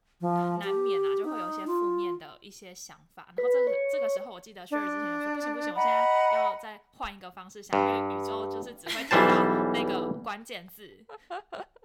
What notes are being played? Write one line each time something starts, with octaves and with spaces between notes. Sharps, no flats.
F3
G4
D#4
F4
B4
C#5
D4
D#5 F#5 A#5 B5
G2
B1 E3 G3 C5 A5